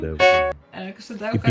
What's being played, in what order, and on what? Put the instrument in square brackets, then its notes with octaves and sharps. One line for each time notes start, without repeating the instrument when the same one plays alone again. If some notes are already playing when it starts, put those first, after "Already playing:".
[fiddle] F#4 [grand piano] C#5